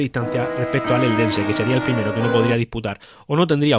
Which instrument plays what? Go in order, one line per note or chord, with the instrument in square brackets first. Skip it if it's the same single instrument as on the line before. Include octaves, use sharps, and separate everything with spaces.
[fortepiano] D#3 B3 [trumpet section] G#3 E4 [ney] D#5
[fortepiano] A#2 [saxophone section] D#4
[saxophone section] F2 A2 D#3 [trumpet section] D4 A#4
[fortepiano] C#4 [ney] D#5
[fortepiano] C#3 A#3 C4 [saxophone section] G4 B4